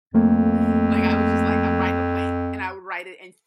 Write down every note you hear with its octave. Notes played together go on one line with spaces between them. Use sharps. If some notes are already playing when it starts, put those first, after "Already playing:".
F2 F3 A3 A#3